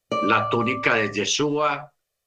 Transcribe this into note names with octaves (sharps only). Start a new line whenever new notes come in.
D5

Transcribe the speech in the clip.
la túnica de Yeshua.